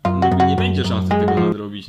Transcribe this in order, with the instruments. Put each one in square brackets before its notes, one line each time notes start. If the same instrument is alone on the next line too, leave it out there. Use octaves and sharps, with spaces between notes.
[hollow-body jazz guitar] F#2 [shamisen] F4
[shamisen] F#4
[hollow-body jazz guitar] F#2
[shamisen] F#4
[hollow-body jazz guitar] F#2
F#2
[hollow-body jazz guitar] G#3 [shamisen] G#4
[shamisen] F#4
[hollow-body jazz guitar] F3